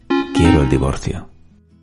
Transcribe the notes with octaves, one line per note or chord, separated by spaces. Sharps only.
C#4 F4
C#4
C4 D#4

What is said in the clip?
quiero el divorcio.